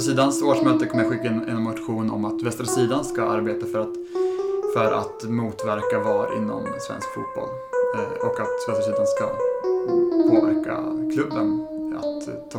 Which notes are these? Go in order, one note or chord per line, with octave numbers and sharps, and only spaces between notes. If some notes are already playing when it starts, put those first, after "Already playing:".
Already playing: E4
E4
D#4
E4
F#4
F4
F#4
G4
G#4
A4
C5
B4
B4
C5
C#5
C5
B4
A#4
B4
B4
C#5
C#5
C5
B4
F#4
F4
E4
D#4
E4
D#4
D#4
D4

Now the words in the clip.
Sidans årsmöte kommer jag skicka in en motion om att Västra Sidan ska arbeta för att för att motverka VAR inom svensk fotboll. Eh, och att Västra Sidan ska påverka klubben att eh, ta